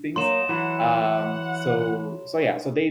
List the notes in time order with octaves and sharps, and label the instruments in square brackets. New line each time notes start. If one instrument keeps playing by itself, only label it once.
[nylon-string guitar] F#3 A#3 [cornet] D#4 [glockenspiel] C6 E7
[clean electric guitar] E3 [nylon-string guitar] F#3 [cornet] F#5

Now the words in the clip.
things. Um, so so yeah, so they